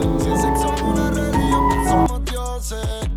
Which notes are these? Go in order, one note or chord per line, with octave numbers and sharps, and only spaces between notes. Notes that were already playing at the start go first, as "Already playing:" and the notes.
Already playing: F2 C#3 E3 A3 C4
C#3 F#3 A3 A5
G#2 E3 A3 C4
F2 C#3 F#3 A#5
B5
A#5
A2 E3 G#3 F#5